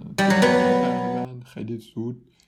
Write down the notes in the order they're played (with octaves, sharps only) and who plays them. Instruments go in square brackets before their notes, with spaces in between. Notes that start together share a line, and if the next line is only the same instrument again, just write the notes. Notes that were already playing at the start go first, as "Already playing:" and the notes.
[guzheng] G3
F#3
B3